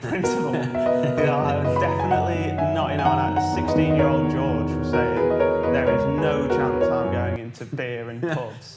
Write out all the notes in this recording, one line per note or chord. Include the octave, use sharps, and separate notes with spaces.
B2 F#4 A#4
B2
B2 E5
B4 D#5
B2
C#3 B4 D#5
F#2
E3 B4 D#5
B5
E3 A#5
G#5
F#2 D#5 F#5
D#3
D#3 E5 G#5
F#2
G#5
D#3 F#5 A#5
D#3
F#5 A#5
E2
B4 D#5
D#3
D#5
B2 A#4 C#5
E2
E2
B2
E3 F#4 A#4
E3 G#4 B4
D#5
E3 A#4 C#5
E2 B4 D#5
C#2 A#4 C#5
C#2
G#4 B4
B2
F#4 A#4
B2
B4
E3 A#4 C#5
F#2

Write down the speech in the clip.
principle. you know, I definitely not. You know, and a 16-year-old George was saying there is no chance I'm going into beer and pubs.